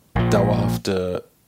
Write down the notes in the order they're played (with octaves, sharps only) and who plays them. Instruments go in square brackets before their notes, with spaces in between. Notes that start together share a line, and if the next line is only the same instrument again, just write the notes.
[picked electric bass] A#1 A#2